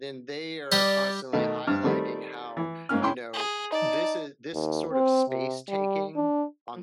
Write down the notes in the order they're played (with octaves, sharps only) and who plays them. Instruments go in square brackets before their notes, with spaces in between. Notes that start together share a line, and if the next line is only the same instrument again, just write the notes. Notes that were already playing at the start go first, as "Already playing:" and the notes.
[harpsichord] G3 G4 D#5 [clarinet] D5
[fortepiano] B2 D#3 A3
G2 F6
D#3 G3 A3 C4
E3
G#2 A#3 C#4 F6
C#4 E4 G5 C6
[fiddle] G#4
[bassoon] D#4 [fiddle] D5 A5
[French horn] D#2
C4
C3
G3
D4